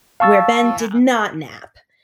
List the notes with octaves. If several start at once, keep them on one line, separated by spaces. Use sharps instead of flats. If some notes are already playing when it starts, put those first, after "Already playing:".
F5 A5 C#6 E6 A6